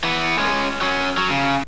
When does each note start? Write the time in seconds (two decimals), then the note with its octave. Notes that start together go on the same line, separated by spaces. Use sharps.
0.04 E3 B3
0.38 G#3 C#4
0.81 F#3 C#4
1.18 F#3
1.30 C#3